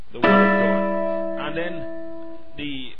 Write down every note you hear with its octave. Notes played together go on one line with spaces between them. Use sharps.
G3 E4 G#4 D5 E5